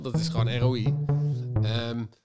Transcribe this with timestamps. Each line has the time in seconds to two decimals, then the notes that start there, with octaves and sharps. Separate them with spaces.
0.14 E3
0.38 B2
0.62 B2
0.86 D3
1.09 D3
1.33 B2
1.56 A2